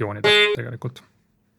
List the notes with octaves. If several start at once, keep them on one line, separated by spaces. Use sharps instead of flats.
G#3